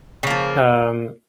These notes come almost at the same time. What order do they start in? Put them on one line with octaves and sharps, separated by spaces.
C#3 A#3 F3